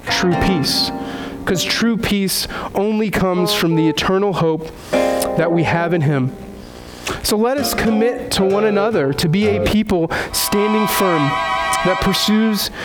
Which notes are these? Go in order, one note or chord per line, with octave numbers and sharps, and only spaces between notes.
F2 B3 C#4 F5 A#5 A#6
E3 G3 A3 A#3 C4
D5
G#3
A4
G3 G#3 A#3 C4 F4
G#3 A#3 F4
B3 C#4
F3 C#4 E4
D3
B2 A4
G2 F3 A3
E5 F#5 G5 B5 C#6 D#6